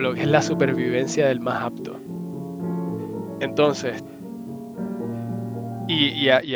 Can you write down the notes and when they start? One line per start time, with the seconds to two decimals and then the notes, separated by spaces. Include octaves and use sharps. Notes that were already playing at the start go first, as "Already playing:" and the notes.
Already playing: A2 F3 A3 D4
0.18 A2 E4
0.32 D4
0.45 F3 A3 C#4
0.59 D4
0.71 E3 E4
0.99 A#3 C#4
1.26 E3
1.53 A#3 C#4
1.79 C#3 G4
2.06 F3 A3 C#4
2.33 C#3
2.60 F3 A3 C#4
2.86 A2 A4
3.00 A4
3.12 G3 C#4 A#4
3.27 C#5
3.40 A2 E5
3.67 G3 C#4
3.93 C#3
4.20 G3 A#3
4.47 C#3
4.74 G3 A#3
5.00 A#2
5.27 G3 C#4
5.53 A#2 F5
5.71 G5
5.80 G3 C#4
5.89 A5
6.07 A#2 G5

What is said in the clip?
lo que es la supervivencia del más apto. Entonces, y, y a, y